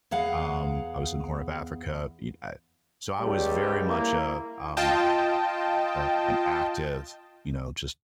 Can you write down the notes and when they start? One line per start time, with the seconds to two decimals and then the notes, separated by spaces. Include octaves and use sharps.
0.11 E2 G#4 F5 F#5
3.19 C#2 G3
3.88 A#3 E4
4.77 F4 D#5 G5 A5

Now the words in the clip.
Um, I was in the Horn of Africa. So I was very much a, um, a, an active, you know, just